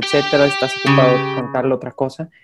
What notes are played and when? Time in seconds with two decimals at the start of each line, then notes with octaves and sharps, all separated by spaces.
0.03 G4 G5
0.86 C#3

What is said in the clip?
etcétera, estás ocupado con tal otra cosa